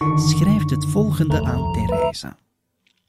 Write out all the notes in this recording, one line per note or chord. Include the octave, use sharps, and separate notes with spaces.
F#1 D3 D#3 C#6
D#1 C2 F2 A3 A#5
B4 E5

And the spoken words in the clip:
schrijft het volgende aan Therese.